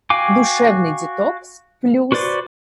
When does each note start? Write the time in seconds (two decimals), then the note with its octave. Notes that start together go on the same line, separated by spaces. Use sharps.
0.10 F#4 F5 G5 G#5 D6
2.12 F#4 B4 C5 D5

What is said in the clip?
душевный детокс, плюс